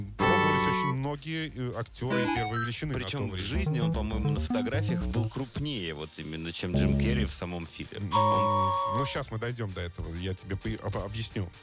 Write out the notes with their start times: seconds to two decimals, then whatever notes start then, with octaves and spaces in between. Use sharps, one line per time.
0.20 G2 F#3 G4 A4 B5 C#6
2.10 G#3 E4 B4
2.25 D4 E4 G#5
2.37 F#5
2.54 E6 G6
3.54 D2
3.66 D#3
3.82 E3
3.94 C#2
4.12 C2
4.25 D3
4.37 D#2
4.50 B3
4.74 G#2
4.89 F3
5.01 B1
5.16 A2
6.74 C#2
8.12 C#5 A#5 B5 C#6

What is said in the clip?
пробовались очень многие э, актеры и первой величины. Причем в жизни он, по-моему, на фотографиях был крупнее вот именно, чем Джим Керри в самом фильме. Он Ну, сейчас мы дойдем до этого, я тебе объясню.